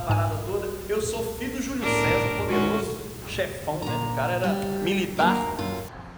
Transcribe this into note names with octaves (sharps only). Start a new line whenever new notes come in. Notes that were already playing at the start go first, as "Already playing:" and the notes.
G#2 G#5
A2 D4 A#4
G#3 C#4 F#4
A#2 A#5
G3
D2 F#3 A#3 A#5
F#2 F4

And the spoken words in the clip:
parada toda. Eu sou filho do Júlio César, poderoso, chefão, né? O cara era militar.